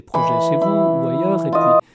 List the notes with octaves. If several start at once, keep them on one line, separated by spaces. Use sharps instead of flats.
E3 B5
E4
F4 D#5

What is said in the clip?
projets chez vous ou ailleurs, et puis